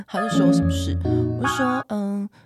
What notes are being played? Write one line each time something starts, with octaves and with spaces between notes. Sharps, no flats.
D5 F5 D#6 G#6 A6
E3 F3 A3 C#4
F2
A#2 D#4 F#4
G#5 C#6 D#6 F6 F#6 G#6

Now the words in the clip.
他就说什么事？我就说，嗯，